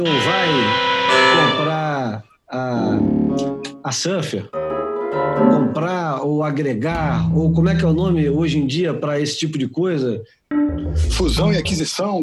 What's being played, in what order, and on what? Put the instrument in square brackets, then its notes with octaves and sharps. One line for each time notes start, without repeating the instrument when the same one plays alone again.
[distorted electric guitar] F#3 C4 [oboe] B4
[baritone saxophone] C3 [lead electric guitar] D5
[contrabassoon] F#1
D1
C#3
[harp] D#2 D#6
E4 G#4
F4 B4
D#2 D3 E5 F5 B5
C3 F#3 A3 B3 D4 G4
[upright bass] D#2 E3
[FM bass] D4
E2
D#2
A1
A1
E3
F2